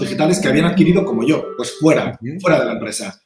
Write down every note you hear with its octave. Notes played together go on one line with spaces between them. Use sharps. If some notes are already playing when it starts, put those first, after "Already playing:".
Already playing: G3
A3
G3
F#3
G3
F#4
E4
G4
F#4
G4
G4
A4
G4